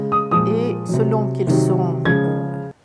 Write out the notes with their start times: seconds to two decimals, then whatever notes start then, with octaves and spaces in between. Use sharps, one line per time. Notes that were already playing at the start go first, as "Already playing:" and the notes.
Already playing: C#3 G#3
0.12 D#6
0.31 A#2 F3 G#3 D#6
0.89 C3 F#3
1.47 C3 D#3 F#3
2.05 C#3 F3 G#3 G#6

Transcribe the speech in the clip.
et selon qu'ils sont euh,